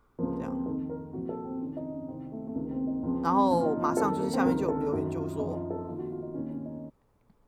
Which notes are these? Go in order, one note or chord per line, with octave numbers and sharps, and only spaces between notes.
C#2 C3 F3 A#3
C4
F2 D#3 A4
A#4
C2 A#2 F3 F#4
A4
C4
F2 C3 D#3 C#4
D#4
C#4
C2 C3 D#3 C4
A3
A3
C#2 C3 D#3 A#3
C4
D#4
C#2 C#3 F3 C4
C4
C2 A#2 F3 C#4
F4
D#4
F4
F2 D#3 A4
A#3
A#3
C4
C#2 C3 D#3 A#4
A4
F#2 D#3 F#4
F4
F#2 F3 D#4
F4
A4
D#2 D#3 F4
F#4
F4
D#4
D#2 D#3 C#4
C#4
D#4